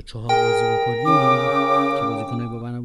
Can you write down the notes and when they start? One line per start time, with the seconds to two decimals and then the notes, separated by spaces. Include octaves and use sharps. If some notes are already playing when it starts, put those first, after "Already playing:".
0.29 G#4 A#4 G5
1.05 C#3 D6